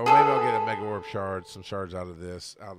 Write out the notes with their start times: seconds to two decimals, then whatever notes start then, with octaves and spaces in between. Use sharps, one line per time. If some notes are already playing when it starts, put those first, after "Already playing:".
0.06 G#4 A4 B4